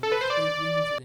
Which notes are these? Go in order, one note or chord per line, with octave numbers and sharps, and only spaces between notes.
A4
B4
C5
D5